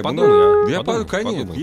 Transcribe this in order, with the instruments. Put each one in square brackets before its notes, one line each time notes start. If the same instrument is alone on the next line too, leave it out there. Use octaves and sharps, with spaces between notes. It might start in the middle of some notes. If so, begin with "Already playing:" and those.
[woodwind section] G#4